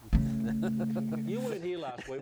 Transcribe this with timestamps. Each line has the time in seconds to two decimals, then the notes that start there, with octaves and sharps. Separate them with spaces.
0.13 C#3 A3